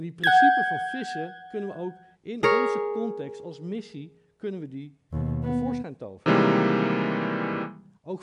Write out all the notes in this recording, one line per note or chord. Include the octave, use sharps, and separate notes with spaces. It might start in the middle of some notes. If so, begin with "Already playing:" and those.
F#5 G6 G#6
G#4 A#4 C#5
D#2 B2
B3
C3 D#3 E3 G3 G#3 A#3